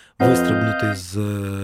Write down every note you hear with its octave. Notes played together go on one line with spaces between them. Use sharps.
F2 C4 B4 C5 D#5 F5 F#5 G6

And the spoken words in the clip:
вистрибнути з,